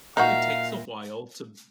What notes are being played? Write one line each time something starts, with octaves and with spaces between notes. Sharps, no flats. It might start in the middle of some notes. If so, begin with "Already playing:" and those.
A#2 D#4 F#4 A#4 E5 F5